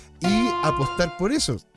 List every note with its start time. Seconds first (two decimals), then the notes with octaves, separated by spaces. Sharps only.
0.24 F4
0.82 F5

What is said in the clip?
y apostar por eso.